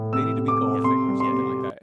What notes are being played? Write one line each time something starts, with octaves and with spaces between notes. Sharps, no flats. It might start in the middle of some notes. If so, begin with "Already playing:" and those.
Already playing: A2
C3 E6
C3
D6
C3
C3 C6
G3
C6
C3